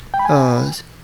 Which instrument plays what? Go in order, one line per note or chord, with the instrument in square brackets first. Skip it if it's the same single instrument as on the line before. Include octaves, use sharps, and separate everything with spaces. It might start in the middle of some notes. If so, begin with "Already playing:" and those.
[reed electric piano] G5
B5
G#5